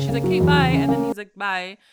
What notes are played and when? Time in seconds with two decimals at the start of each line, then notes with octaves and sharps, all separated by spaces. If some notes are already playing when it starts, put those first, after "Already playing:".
Already playing: C#3
0.09 A#3
0.24 F#3
0.41 E2
0.57 C#3
0.72 C#4
0.89 A#3